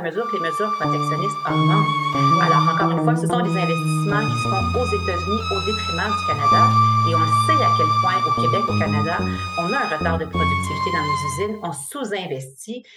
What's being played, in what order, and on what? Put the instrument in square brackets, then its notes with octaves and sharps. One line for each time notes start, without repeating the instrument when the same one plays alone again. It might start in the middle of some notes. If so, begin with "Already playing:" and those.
[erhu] D6
[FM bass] D3
[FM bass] D#3 [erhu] C#6
[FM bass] D3
[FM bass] C#3 [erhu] D6
[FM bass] E3
D#3
E3
E3
D#3
E3
F3
[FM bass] E3 [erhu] D#6
[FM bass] D#3
[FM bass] D3 [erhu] D#6
[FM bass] A#2
A#2
F2
[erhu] D#6
E6
[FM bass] F#2 [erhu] D#6
[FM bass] A2
[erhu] D6
[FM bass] A2
[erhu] D6
[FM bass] B2
A#2
A#2
[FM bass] G#2 [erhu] D#6
[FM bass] G#2
F#2
[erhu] D#6
[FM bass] F2
[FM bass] F2 [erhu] C#6
[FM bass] F#2
[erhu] C6